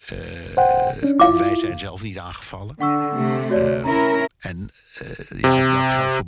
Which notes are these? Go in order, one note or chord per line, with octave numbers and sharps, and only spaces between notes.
C5 F#5 G5
C#4 D4
E4 F4 F5 D6
D3 F#5 C#6 E6
C3 A3
F#4 C#5 D5
C#4 E4 A#4 A#5
C3